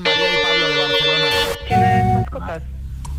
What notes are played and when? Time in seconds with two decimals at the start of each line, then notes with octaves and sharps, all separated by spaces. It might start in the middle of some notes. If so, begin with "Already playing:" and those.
0.06 D4 A#4 C#5
1.71 G2 A#2 F#3 F#5